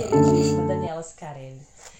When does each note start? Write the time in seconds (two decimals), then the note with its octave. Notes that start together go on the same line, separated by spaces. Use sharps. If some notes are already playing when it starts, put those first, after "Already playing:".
0.12 F#2 D3 A3 A4